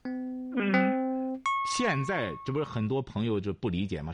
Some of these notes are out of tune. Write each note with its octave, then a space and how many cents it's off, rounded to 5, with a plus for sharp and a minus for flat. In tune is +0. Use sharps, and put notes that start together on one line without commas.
C4 -45
C4 -5
C#6 -20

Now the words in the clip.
嗯，现在这不是很多朋友就不理解吗？